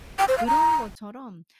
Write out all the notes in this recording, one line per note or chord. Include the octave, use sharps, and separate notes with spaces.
G5
C5
F5
A#5